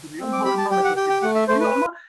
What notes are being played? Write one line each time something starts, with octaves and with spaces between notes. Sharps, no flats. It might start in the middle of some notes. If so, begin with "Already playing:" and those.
C4
D6
G4 B5
A5
G4 G5
F#5
G4 G5
G5
A3 F#5
E5
A3 C5
B4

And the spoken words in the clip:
duruyor. Bu bakımdan da kapitalizme benziyor ama